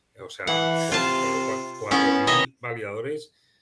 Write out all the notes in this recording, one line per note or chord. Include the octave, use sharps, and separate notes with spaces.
E3 F#5
C3 F4 A5
B3 C#4 E4
D#3 C#5 D#5 E5